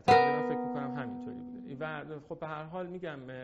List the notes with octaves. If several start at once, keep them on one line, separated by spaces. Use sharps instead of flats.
B3 A#4